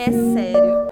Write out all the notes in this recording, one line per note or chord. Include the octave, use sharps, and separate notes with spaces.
A#3
D5